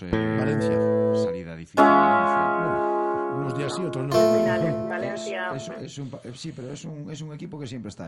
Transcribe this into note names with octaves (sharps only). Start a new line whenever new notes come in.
A2
B4
G#3 C#4 F4 E5
A3 F4